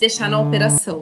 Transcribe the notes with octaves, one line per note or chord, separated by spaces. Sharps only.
D3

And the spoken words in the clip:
Deixar na operação.